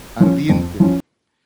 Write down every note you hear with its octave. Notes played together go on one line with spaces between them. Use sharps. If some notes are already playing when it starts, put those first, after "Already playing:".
F3 C#4
F2
F3 C#4